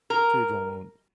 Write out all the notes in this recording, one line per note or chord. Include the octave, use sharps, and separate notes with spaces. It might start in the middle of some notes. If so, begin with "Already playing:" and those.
A#4